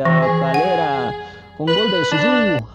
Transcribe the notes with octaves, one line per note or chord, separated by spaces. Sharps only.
E3
G#4
F#5
B4
D4